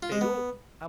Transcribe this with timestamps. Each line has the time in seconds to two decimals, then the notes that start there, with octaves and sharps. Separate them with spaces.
0.02 F4
0.12 G#3
0.21 B3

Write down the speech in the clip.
Perú ha